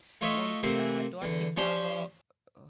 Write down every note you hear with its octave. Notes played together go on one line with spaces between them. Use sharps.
A3 F4 C#5 D#5 E5
C3 A3 A#3 C4
E2 D3
F3 C#4 D4 G4 C5